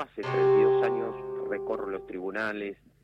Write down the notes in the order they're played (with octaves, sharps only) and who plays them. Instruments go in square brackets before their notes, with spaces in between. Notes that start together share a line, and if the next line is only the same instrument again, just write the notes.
[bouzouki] C3 G#3 F#4 G4